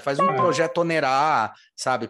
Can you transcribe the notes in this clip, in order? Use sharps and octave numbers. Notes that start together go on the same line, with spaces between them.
C#5
G4
C5